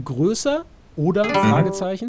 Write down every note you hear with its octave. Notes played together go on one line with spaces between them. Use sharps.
G#4
D4
G3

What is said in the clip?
größer, oder? Mhm. Fragezeichen.